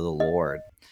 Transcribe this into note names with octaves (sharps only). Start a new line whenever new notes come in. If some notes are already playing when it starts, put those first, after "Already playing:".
D#5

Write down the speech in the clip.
the Lord.